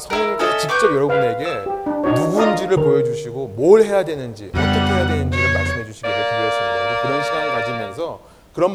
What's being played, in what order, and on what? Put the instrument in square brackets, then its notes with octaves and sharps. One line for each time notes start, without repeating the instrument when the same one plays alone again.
[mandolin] E4 A#4
C#4 A4 D#5 E5
B4 C#6 D6 G6
[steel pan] B4 F5
E6
G4
D4
D4 D#4 F#4 C#5
F4 D5 D#5 F5 A#5 D#6
[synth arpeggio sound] D3 A#4
[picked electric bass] F2 C#3 B3 [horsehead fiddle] G3 F#5
[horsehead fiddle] C#5
[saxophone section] A#3 D5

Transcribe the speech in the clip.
성령님께서 직접 여러분에게 누군지를 보여주시고 뭘 해야 되는지 어떻게 해야 되는지를 말씀해 주시기를 기도했습니다. 그럼 그런 시간을 가지면서 그런